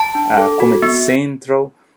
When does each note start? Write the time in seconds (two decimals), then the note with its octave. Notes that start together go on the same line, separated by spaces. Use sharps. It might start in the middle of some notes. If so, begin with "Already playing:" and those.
Already playing: A5
0.15 D4
0.38 A4
0.60 F#4
0.82 B3